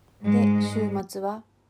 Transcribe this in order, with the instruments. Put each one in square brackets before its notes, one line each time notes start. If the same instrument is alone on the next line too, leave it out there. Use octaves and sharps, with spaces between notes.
[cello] G#2 G#3